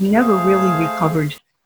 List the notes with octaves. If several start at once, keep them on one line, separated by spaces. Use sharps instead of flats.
A3 G#4 C5 F5